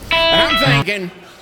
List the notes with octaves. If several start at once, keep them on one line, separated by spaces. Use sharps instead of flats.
E4
E5
C#3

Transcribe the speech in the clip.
And I'm thinking,